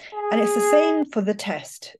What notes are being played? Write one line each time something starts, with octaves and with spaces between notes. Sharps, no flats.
G#4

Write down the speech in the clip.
And it's the same for the test.